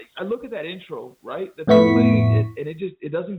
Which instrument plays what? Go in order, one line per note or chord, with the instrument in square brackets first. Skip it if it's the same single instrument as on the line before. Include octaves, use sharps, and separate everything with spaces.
[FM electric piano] F2 A2 B3 E4 C#6 B6